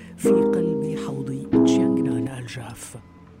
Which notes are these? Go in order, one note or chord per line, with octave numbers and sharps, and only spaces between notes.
G#3 C4 D#4 G4 A#4
A#2 G3 C4 E4 G#4